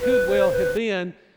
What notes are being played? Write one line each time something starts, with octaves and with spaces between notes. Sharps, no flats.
B4
C5
B4